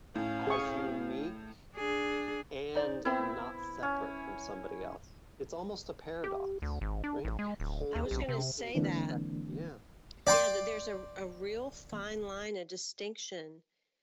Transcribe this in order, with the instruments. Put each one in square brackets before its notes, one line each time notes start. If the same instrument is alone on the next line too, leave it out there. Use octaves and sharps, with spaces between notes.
[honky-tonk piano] A2 [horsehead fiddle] C#4 F5
[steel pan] G#4 C#6
[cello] D4 G#4
[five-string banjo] D#4 C5 D5
[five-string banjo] B3 C4 C5 [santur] E4
[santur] C#4
[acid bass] G4
D2
G#1
D4
A1
G#3
D1
D#2
B1
C3
[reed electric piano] D3 E3 G#3 A#3 C4 D4
[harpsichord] D5 G5 C6 D6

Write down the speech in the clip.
as unique and not separate from somebody else? It's almost a paradox, right? Holding I was going to say that. Yeah yeah, there's a, a real fine line, a distinction